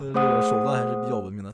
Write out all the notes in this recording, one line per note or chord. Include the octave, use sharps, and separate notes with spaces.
A3 G#4 C5 F#5 D#6